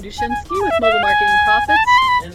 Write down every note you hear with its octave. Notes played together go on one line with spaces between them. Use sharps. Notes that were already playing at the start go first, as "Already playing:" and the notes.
G#5
G#5
D6
G#5
E5
E5
F5
G#5
G#5
A5
B5
C6
B5